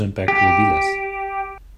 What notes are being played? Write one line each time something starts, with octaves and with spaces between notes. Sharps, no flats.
G4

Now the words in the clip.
impact will be less.